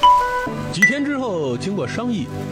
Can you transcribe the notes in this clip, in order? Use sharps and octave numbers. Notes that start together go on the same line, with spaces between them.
B5
B6